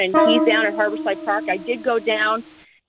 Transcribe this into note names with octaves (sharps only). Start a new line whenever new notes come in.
D#4 E4